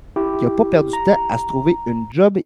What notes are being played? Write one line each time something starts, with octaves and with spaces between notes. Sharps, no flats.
E4 G4
A#5